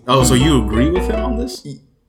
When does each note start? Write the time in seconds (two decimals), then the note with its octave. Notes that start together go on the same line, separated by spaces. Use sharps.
0.20 B1 D3 D#4
0.40 B1 D#4 F#4 A4
0.73 C#2 G#4 D5
0.95 A#1 B3 A#4 A5
1.13 F#4 E5